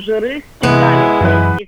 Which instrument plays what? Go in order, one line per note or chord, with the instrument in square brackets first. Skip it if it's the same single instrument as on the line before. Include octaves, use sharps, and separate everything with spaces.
[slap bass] C3 E3 [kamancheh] G#3 E4 [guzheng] B3
[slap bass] F#2 [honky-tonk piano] E3 B4